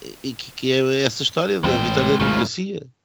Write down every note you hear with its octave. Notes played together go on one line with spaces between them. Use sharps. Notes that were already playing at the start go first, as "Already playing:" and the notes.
F2 G#3 G5
A1
G#1 D2 G#3 A3 F4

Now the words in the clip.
e que, que, é essa história da vitória da democracia.